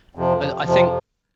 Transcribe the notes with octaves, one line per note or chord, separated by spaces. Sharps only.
F2 C3 F3
F2 C3 F3